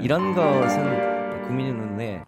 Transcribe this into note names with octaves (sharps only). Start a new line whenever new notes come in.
G2 C6
G3 A#3 D4 G5
D5
G2 F5
G3 A#3 D4